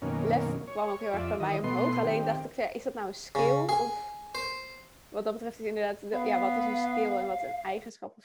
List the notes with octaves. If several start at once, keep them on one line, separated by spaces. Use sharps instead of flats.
F#2 B2 D#3 A#3 C#4
C#5
F2 F4 D5 E5
D#3 E3 D#5
B2 A3 B3 C6
D#3 C4 G4
C#3
G#4
C5
B3 F5